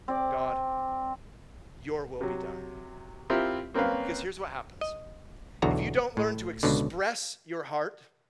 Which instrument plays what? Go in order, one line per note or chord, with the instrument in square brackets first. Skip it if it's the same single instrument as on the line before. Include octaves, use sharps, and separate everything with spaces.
[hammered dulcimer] C4 D5
[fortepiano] C3 F#3
C4 E4 F4 G4 A#4
A#3 C4 C#4 B4 F5
[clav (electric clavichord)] D#5
B1 E2 D3 F#4 A#5
A2
C#2 B2 D3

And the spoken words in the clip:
God, your will be done. Because here's what happens if you don't learn to express your heart